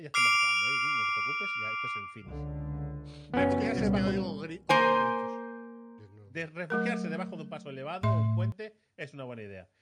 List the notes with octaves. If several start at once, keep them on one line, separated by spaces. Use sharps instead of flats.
D6 F6 C7 D7 F7
C#2 D3
F#1 F#3 B3 C#4
C2 A#2 G3
A#3 C5 G#5
F#3 A3 A#4
A2 E5 C6